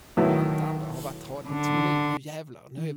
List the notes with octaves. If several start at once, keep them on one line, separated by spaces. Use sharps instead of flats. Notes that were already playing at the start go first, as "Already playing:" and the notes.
B1 A2 D#3 F#3 B3 E4
D3